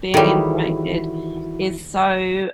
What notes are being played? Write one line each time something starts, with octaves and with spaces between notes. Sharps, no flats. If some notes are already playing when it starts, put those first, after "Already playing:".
D#3 E3 G3 E4 F#4 G#4 A4 C#5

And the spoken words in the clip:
being intimated is so